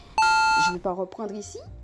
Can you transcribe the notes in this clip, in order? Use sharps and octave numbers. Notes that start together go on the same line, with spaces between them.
A5 F6